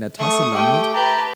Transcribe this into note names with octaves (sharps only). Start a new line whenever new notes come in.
A3 C#6 D#6
A3 G4 G5
G4 B4 A5 A#5